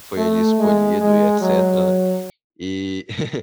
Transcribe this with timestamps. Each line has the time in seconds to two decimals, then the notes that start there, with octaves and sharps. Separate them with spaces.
0.17 A3
0.59 G#3
1.01 G#3
1.41 F#3